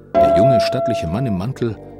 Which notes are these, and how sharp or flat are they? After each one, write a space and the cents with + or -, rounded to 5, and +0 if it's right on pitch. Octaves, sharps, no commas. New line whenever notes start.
E5 +35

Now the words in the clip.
der junge stattliche Mann im Mantel,